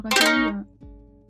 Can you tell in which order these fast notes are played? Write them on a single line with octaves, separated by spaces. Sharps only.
C4 G4 D#4 C#4